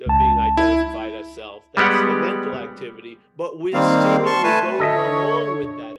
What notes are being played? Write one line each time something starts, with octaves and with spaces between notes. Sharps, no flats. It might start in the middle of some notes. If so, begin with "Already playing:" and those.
C#2 A5
E4
G3 G#3 B3 G4 F#5
D#3 G3 A#3 C4 F5
A5 C6 C#6
A3 B4 G#5 A5
D3 A4 C#5 D#5 E5